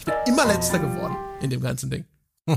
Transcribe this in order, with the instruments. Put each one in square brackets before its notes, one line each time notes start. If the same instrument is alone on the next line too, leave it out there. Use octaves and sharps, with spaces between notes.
[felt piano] A#4 D5 D#5 G#5 E6 A6
F2 B2 D#5 A5 B5 C6
F3 G3 A6
G4 C6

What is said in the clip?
Ich bin immer letzter geworden in dem ganzen Ding.